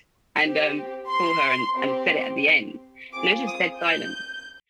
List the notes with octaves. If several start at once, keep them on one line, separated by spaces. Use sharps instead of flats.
C4 G4
C6
C4 G4
C4 F4 G#4 D6
D#6
G6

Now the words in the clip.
and um, call her and, and said it at the end. And it was just dead silence